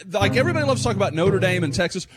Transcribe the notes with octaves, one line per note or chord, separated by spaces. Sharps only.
G#2 C3 G#3 C4
A#2 D3 E3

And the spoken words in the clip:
Like everybody loves to talk about Notre Dame and Texas.